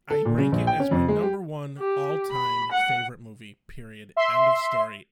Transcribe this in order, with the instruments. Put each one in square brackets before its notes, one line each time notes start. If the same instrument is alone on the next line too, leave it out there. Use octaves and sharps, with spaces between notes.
[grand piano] A4
A#2
C#3
A#1
G5
C#4
F2
G#3
G4
[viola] G4
B5
F#5
[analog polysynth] E5 C6